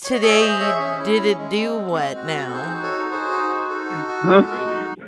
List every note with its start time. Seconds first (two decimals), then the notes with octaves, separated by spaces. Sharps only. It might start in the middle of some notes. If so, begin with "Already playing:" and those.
0.04 C#5
0.12 D#5
0.22 G#4 C#5 E5
0.41 G#4 C5 D#5
0.60 G#4 C#5 E5
0.79 C#4
0.99 E4
1.18 C#4
1.38 G#3
1.58 C4
1.77 G#3
1.96 C4
2.15 F#4
2.34 C4
2.48 A4
2.53 D#4 G#4 C5
2.73 F#4
2.83 A4 C#5
2.92 D#4
3.11 F#4 G#4 C5
3.31 D#4
3.50 F#4
3.69 D#4 A4
3.89 F#4
4.08 F#4
4.27 G#3
4.47 F#4
4.66 D#4